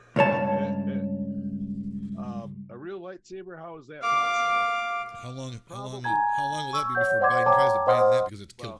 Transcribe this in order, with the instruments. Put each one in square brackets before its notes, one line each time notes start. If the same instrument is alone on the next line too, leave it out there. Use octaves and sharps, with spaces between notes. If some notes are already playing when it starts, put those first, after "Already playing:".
[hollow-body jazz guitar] C#2 G2 C#5 A5
[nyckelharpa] F5 D6
[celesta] G#5 A#5 G#6
C#6 E6
C#5 F#5 G6
C5 D5 F#5 C6 D6 G#6
C#5 G5 A5 A#5 D6
C5 D#5 F#5 C6 D#6 F6